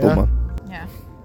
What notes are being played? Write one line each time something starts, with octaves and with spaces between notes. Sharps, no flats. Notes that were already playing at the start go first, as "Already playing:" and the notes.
A#1